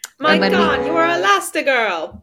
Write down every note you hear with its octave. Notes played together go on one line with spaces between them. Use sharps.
C#3 B3